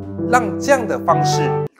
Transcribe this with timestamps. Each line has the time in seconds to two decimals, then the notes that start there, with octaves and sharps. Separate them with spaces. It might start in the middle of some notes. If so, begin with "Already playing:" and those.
Already playing: G2
0.18 E3
0.63 G2
1.09 D3 F#4
1.32 A4
1.46 G4